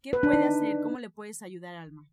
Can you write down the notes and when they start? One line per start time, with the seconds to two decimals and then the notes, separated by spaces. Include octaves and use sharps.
0.13 B4
0.23 D4
0.33 D#4